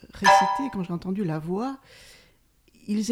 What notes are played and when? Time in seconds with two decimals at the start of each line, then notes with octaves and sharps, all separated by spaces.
0.25 D5 G5 A#5 B5 G#6 A6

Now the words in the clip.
réciter, quand j'ai entendu la voix, ils